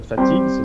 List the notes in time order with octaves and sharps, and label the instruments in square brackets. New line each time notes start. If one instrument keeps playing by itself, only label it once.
[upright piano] G3 C4 G4 C5